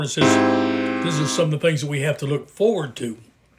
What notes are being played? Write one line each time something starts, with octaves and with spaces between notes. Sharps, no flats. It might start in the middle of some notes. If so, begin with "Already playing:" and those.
G#2 C4 E4 G4